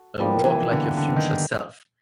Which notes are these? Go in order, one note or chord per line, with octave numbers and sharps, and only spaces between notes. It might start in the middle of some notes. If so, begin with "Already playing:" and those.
Already playing: F#4 A4
B2 F3 G3 A#3 D#4
E3
D3
D3
D#3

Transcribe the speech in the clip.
uh, walk like your future self.